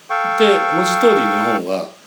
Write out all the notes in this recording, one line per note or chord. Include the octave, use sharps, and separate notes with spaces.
A4 F5 G5 C#6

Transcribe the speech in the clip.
です、で文字通り日本は